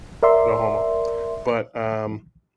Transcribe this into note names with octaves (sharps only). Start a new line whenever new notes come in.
A#4 D5 E5 C6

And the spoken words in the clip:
No homo, but um,